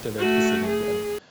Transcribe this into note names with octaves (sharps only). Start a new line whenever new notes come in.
A3 F#4
G#4